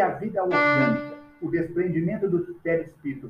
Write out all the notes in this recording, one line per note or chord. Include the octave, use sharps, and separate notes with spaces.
D4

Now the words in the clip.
a vida orgânica, o desprendimento do perispírito